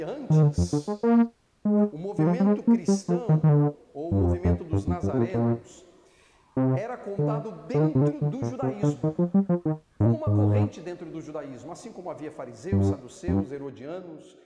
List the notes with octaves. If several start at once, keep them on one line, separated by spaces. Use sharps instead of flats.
D#3
D3
F2
D3
G#3
A#3
G#3
D#3
F3
G3
G#3
A#3
G3
F3
D#3
D#3
D3
G2
F2
F2
G2
F2
G2
C3
A#2
A#2
C3
D3
D3
D#3
C3
D3
D3
A#2
C3
D3
D#3
F3
G3
F3
D#3
G#2
A#2
G#2
G2
F2
G2